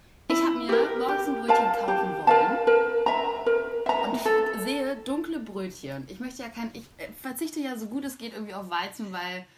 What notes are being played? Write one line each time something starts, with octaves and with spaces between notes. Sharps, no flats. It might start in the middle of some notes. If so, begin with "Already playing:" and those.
E4
G4 A#4
G4
A#4 F5 A5
G4
A#4 F5 A5
A#4
E5 A#5
A#4
E5 A#5
A4